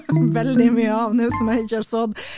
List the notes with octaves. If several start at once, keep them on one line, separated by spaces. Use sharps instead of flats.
D#3 E4
B3
G1 A5 C6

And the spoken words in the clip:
veldig mye av nå som jeg ikke har sådd,